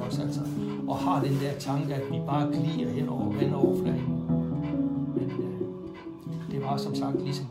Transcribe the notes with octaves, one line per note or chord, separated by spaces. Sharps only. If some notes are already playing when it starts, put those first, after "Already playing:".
Already playing: E3 G#3
D3
D3
G#3
C#4
C#4
F#3
C#5
C#4
G#4
E3
D4
E3
B3
B3
G#2
F#3
F#3
E2
E2
E2
D3
C#4
D3
F#3
F#3
F#3
E4
E4
E3
G#3
G#3
C#3
F#3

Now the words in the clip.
også, altså. Og har den der tanke, at vi bare glider hen over vandoverfladen. Men øh, det var som sagt ligesom